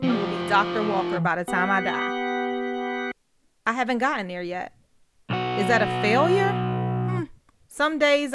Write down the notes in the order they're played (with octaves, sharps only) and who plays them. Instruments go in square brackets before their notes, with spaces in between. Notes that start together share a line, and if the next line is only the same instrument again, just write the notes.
[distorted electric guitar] F3 G4
[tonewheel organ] B3 G4 F#5
[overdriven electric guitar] B1 F#4